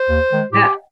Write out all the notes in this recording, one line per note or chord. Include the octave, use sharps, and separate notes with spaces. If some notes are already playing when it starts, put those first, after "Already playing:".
Already playing: C5
D#2
D#3 G#3
A2 G4